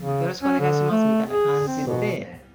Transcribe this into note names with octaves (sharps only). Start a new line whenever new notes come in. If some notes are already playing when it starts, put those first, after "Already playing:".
C#3
C#4
D3
A3
G#4
C4
B2